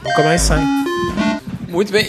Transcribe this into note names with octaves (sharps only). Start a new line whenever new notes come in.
D#5 F5 G6
G#1
C#4
F4
G#3 A3 D4